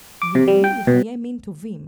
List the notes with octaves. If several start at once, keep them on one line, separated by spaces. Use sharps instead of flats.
D6
C3
G3
G5
B2